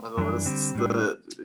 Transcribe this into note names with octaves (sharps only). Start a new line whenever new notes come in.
F#2 E3 G3 D4
D3 G3 C4
A2 G3 D4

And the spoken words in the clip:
Also das ist, äh,